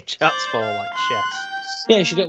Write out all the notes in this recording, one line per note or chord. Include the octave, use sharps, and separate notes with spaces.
C5 D5
F5
C6 F#6
G5
A#3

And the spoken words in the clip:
chats for, like chess. yeah, you should get